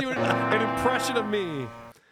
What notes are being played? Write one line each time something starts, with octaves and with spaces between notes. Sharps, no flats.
A#2 E3 F#3 C4